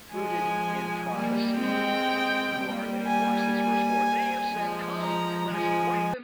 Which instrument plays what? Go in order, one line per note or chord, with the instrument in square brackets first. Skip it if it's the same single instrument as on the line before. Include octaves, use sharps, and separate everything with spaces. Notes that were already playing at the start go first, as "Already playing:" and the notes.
[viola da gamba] F3 G#3 [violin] G#5
[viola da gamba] G3 A#3
[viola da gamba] G#3 C4 [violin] G5
[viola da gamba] G3 A#3
[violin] G#5
G#5
[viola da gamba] F3 G#3
[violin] A#5
[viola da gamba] F3 G#3 [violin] G#5